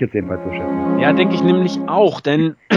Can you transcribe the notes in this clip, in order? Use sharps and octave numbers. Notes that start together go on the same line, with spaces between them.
F3 G#3 C#4